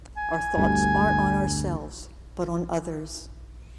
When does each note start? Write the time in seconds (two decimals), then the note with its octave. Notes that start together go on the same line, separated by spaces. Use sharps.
0.17 G#5
0.57 G1 D2 G3